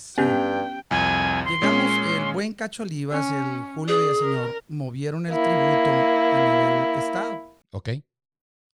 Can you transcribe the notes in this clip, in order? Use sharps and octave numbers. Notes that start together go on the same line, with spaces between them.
G2 B3 C#4 G4 G5 G6
C2 F2 G#5
C6
A#2 G#3 C#4
C#4
G#4 D5
A#4
A#3 E4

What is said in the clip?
Sí. Llegamos, el buen Cacho Olivas, el Julio Villaseñor, movieron el tributo a nivel estado. Ok.